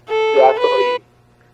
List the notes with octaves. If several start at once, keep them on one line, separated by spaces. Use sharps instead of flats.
A4
B4